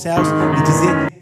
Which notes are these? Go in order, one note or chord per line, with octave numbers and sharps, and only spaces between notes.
G#2 D#3 G#3
F#2 F#3
D#3
E2 E3
C#4